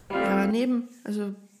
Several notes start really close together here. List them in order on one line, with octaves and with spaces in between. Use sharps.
G3 F4 C4 A3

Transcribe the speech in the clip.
ja, neben, also